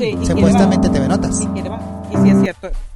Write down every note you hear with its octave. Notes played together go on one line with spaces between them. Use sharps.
F2
G2
F2 A2
G2 C3